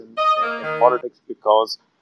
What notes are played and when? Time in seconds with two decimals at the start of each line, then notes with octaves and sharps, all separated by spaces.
0.18 D#5
0.42 A#3
0.63 D#3